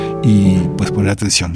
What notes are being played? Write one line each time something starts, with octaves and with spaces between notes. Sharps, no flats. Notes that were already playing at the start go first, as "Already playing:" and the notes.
Already playing: A1 A2 E3 G3 G4 A4 C#5
F#1 F#2 D3 G3
F#4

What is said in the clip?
y pues poner atención.